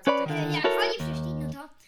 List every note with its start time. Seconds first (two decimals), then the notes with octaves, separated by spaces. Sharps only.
0.07 C#4 B4 C#5 D5 B5
0.26 D3 D#3
0.64 E4 F#4 A4 A#4 C#5
1.00 D#2